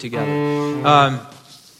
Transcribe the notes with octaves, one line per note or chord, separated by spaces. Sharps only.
D3
C3